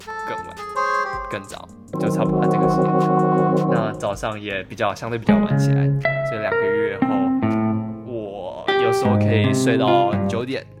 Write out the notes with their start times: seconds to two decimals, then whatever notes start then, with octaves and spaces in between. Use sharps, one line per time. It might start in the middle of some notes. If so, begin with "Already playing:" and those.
0.07 A4
0.58 G#4
0.76 G#4 C5 C#5
1.05 G4
1.93 D#3 F#3 C4
2.32 F#4
5.29 G#3
5.51 C#3
6.05 E5
6.52 A#4
7.02 C4
7.43 A2
8.68 G4
9.05 G#2
9.44 C3
9.88 F4
10.13 G2